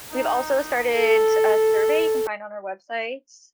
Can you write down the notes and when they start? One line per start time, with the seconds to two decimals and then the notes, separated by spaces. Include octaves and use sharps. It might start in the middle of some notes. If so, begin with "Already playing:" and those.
0.11 D#4
0.93 A4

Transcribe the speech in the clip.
We've also started a survey you can find on our website